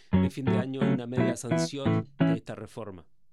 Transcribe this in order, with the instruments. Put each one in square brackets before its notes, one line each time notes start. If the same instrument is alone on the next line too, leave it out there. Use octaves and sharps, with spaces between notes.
[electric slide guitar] F#2 F#3 C#4
A2 F#3 A3
C#3 F#3 A3 C#4
B2 F#3 A3 E4
E3 B3 E4
A2 E3 A3
E3 C#4 E4